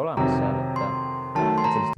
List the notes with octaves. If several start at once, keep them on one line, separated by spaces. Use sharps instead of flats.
F2 C3 D#3 F#3 A#5
C6
D#3 F#3 A3 A5
C6
A#5